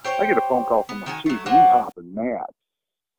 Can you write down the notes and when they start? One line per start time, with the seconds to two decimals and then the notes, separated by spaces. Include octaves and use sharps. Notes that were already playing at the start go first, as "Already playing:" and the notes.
0.04 G4 C5 C#5 G5
0.89 B3
1.06 D#3 F#4 G#4 G#5
1.26 F#3 A3
1.46 F#3 D4 C5 F#5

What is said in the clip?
I get a phone call from my chief, and he's hopping mad.